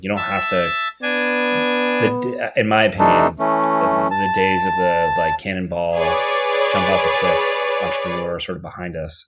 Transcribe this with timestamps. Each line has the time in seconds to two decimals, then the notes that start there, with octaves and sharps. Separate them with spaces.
0.17 E5 A5
1.02 B3 D4 G#5
2.99 C3 E3 A3 D4 D#4 A4
3.39 E3 A3 C#4
4.11 A5
5.95 G#4 B4 C#5 D5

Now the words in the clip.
You don't have to. The in my opinion, the, the days of the like cannonball jump off a cliff entrepreneur sort of behind us.